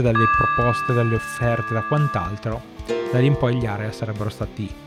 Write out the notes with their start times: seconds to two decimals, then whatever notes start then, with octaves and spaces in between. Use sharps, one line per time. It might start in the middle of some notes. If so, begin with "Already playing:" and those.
0.15 D6 G#6
2.88 F4 G4 A#4 E5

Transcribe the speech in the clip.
dalle proposte, dalle offerte, da quant'altro, da lì in poi gli Area sarebbero stati